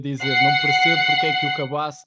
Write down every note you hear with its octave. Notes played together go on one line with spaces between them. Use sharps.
F#5 C7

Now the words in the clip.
dizer: Não percebo porque é que o Cabasso